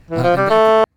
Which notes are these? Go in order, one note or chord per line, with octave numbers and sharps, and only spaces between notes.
E3
F3
G3
A3